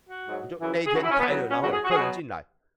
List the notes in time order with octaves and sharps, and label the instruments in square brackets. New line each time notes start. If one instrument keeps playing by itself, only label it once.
[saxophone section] F#4
G#2 F#3
F#2 C#3 E3
G#4
F#2 C#3 E3 F#4
E4
C#4
B3
E2 C#3 F#3
C#4
E2 C#3 F#3 F#4
G#4
F#4
G#4
B2 F#3 F#4